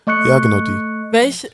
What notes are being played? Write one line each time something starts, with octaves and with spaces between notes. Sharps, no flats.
A3 D#5 C#6 F#6 C#7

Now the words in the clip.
Ja, genau die. Welche?